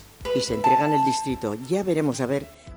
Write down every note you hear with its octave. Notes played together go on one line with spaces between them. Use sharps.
B4
A5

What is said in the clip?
y se entrega en el distrito. Ya veremos, a ver,